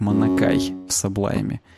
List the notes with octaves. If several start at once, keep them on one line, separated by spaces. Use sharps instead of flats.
F#2